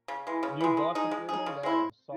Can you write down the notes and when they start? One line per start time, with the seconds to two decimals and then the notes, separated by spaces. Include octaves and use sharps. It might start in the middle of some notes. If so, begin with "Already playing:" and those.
0.08 C#3
0.27 E3 G#3
0.43 C#3
0.61 E3 G#3
0.77 G#3
0.95 D#4 G#4
1.11 G#3
1.29 D#4 G#4
1.46 C#3
1.63 G#3 C4 E4